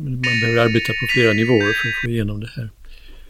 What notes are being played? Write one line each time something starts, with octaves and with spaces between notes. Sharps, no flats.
A6 A#6 C#7 D#7 F7
B6 D#7 F7
G6 G#6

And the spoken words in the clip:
man behöver arbeta på flera nivåer för att få igenom det här.